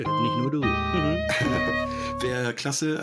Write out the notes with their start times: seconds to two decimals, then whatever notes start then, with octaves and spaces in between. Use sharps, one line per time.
0.06 D#3 C5 C6
0.63 D#2 A2 G#3 G4 D#5
1.44 D1 B3 C#5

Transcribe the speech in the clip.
nicht nur du. Wäre klasse,